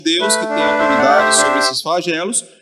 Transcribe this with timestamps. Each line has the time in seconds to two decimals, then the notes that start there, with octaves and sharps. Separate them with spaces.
0.20 A3 B4
0.49 D4
0.59 B4
0.79 A3 C5 E5
0.89 E5
0.98 D5 F#5
1.09 G4
1.18 C5 E5
1.37 D4 C5 E5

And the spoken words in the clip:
Deus, que tem autoridade sobre esses flagelos,